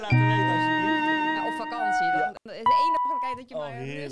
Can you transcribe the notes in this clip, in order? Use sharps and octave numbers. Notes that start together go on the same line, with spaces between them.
B2 D#4 A#5 D7
F#5
B5